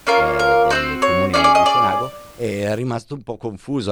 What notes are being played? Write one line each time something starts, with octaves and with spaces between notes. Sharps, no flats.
A#3 C#4 F4 A#4
A#4
C4 D#4 F#4 C5
C#5
C#4 F4 G#4 D5
D5
D#5
D5